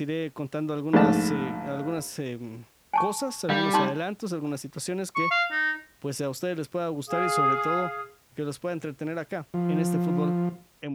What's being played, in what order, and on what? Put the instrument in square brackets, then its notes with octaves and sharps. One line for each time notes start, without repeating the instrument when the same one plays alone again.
[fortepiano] A#1 G#2 A3 D5 A5
[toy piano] G#5 A5 C#6
[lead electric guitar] G3 [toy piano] F5
[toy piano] D#4 A5 C6
[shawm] C#6
F5
D#4
[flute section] G#4 F5 D#6
[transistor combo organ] F3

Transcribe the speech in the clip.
iré contando algunas, eh, algunas em, cosas, algunos adelantos, algunas situaciones que pues a ustedes les pueda gustar y sobre todo que los pueda entretener acá en este fútbol en